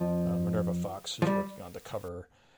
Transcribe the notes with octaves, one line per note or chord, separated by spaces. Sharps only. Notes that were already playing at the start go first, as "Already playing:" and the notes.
Already playing: F2 F3
F3
G3